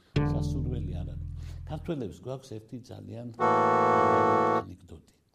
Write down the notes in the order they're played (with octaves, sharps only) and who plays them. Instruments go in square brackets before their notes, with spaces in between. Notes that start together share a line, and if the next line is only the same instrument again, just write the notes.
[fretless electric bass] E1 D3
[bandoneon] A2 E3 A#3 F#4 A4